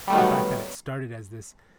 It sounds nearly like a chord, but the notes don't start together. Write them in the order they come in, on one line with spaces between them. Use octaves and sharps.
G3 A3 D#3 F#3 B3